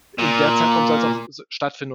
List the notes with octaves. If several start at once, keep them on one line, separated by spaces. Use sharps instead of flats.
A#2